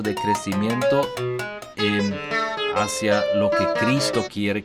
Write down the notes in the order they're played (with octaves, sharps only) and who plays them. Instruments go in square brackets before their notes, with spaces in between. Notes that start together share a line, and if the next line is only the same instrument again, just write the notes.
[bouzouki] F#4
A#5
D#5
F3
G#3
C#4
B4
B2
G#3
D#5
[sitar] G#4
B4
D3
A3
G#4
C5
D5
E4
A#3
G#2
F#4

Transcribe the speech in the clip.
de crecimiento em, hacia lo que Cristo quiere